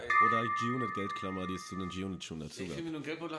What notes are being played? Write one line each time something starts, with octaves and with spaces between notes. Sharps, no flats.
D6 D#6 A6 A#6 C7